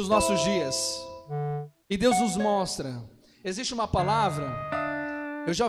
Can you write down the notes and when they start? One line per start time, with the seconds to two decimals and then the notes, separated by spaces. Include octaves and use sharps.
0.11 E4 C5 B5 E7
1.28 D3
2.11 F#5
2.40 C#5
3.98 G1 D3 D#5
4.72 D4 E5 F5 D#6